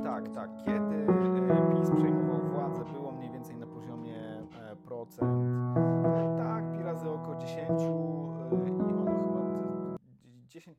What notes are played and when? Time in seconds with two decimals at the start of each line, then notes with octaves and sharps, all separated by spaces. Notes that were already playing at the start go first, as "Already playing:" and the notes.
Already playing: A3 C#4
0.67 G#3
1.08 F#3
1.50 E3
1.91 D#3
5.21 B2
5.76 E3
6.04 E3
7.69 E3
8.52 F#3
8.80 G#3
9.07 E4